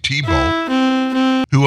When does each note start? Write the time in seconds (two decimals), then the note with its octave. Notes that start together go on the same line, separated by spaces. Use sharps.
0.25 E4
0.69 C4
1.14 C4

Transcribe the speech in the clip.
Thibault, who